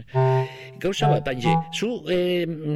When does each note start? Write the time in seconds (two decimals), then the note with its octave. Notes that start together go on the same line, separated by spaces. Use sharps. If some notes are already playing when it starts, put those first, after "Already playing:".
0.15 C3
1.01 D3
1.44 E3